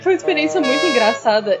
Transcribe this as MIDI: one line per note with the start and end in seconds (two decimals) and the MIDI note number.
0.24 1.08 51
0.64 1.17 73